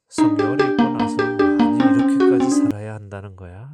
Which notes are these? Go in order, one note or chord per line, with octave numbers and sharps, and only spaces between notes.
D4 D#4
G4
G4
A#3
A#3
G4
D4 G4
A#3
C4 C#4
C4
F#4
C4
D4